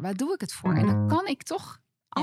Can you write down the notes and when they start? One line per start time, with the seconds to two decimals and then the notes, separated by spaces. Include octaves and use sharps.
0.65 F#3
0.71 D#3
0.77 A2
0.83 G#3
0.89 G#2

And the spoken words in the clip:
Waar doe ik het voor? En dan kan ik toch Ja.